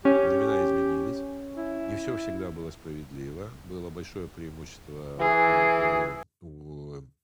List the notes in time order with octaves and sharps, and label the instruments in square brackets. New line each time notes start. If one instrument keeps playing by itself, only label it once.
[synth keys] C#4 [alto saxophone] G4
[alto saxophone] E4
[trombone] E3 [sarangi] G#4